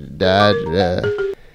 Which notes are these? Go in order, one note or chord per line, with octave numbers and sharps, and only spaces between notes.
A4
D6
A#4
A#5
F#5
G#4
G4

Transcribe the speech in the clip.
det er eh,